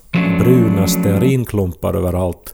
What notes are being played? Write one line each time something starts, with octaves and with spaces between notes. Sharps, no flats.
F3 F#3 A3 C#4 D4